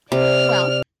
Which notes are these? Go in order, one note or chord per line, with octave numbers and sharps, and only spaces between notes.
C3 D5 F6